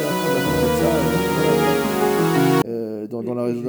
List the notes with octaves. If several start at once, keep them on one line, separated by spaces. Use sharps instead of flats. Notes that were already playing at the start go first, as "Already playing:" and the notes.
Already playing: D#4 B4
F#3
C#3
D#2
A#3 A#4
E3
C#4
F#3 G#4
D#3
A#3
C#4 F#4
G#3
G#4
E3 A#4
C#3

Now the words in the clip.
Hein, quand tu as parlé de ça, euh, voilà, le- le- euh, dans, dans la raison.